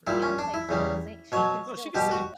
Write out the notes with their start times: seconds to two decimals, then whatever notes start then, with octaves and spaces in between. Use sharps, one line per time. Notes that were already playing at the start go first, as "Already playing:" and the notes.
0.07 A#2 G3 E4
0.22 C#4
0.39 D4
0.54 E4
0.69 E2 C#3 G3
1.32 B2 F#3 C#5
1.95 B2 G3 G4
2.11 F#4